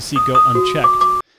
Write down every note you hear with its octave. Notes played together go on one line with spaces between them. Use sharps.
D#6
D#6
F#4
D6
D6